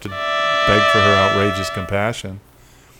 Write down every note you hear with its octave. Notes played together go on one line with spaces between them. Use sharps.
D5 E5